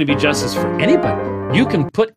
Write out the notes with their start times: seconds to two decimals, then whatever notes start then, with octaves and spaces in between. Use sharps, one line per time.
0.09 G2 G#4 C5
0.25 G#4 C5
0.33 G2
0.41 B4
0.56 F3 G#4 C5
0.80 G#3 D#5
0.93 F5
1.03 G2 D#5 G5
1.19 C5
1.27 G2 B4
1.42 D5
1.50 D3 G#4 C5
1.66 D5 F5
1.73 F3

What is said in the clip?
to be justice for anybody. You can put